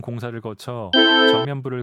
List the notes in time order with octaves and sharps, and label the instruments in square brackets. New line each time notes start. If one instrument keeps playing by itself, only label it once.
[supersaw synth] C4 E4 A4 [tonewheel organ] G6